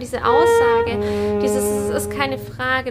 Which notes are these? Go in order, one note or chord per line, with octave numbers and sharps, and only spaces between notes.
A#4
G#3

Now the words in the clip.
diese Aussage, dieses, es ist keine Frage